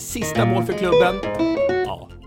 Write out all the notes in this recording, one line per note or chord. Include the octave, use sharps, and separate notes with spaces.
D#3
A#2
G#3
B4
D5
G#2
E4
C#5
F#4